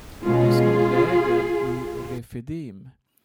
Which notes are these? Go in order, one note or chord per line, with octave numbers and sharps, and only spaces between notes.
B2 G#3 C#4 F4 G#4